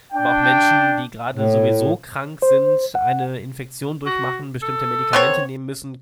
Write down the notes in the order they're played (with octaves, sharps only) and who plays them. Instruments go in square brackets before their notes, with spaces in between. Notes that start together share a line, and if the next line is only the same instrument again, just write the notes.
[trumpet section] D4 G5
[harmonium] A2
[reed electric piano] C5
F#5
[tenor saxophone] F#4
A4
[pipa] B3 C4 C#5